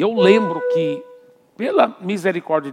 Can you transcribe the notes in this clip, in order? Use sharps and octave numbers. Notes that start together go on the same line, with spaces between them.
B4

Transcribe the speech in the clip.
eu lembro que, pela misericórdia